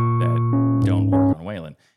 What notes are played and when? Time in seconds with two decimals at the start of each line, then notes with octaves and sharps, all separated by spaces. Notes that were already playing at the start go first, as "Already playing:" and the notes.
Already playing: A#2 C#6
0.23 A#2
0.53 C#4
0.82 G#2
1.13 C#4